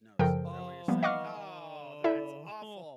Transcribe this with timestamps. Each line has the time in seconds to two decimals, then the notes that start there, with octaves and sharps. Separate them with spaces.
0.19 F#2 C#3 F3 A4 A#4 G5
0.88 F3 G3 A#3 B3
1.03 D#5 F5 F#5 C#6 D6 F6
2.04 E4 A4 D5 E5